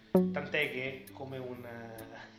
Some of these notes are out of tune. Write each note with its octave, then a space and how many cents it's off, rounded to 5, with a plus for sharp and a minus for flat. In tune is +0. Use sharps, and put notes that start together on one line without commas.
F#3 -10